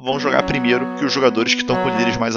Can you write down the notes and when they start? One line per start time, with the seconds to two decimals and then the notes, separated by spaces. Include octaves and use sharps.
0.12 F#3 B3
0.27 E4
0.36 D4
0.43 C#4
0.51 B3
1.72 F#3